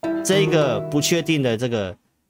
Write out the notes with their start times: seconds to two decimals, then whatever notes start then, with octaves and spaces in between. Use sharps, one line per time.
0.03 G3 E4
0.32 D#3
0.46 F#4
0.61 E4